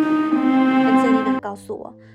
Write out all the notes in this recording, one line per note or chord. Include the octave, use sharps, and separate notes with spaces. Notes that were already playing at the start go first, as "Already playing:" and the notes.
Already playing: D#4
C4